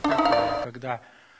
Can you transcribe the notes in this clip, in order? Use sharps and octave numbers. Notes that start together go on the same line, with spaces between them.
D4
E5
D#4
F5
D5